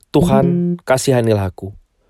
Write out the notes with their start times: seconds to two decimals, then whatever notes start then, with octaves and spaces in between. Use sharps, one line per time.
0.21 F3
0.32 G#3
0.42 F3